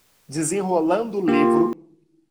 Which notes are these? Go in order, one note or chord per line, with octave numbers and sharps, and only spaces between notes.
A#3 F4 G4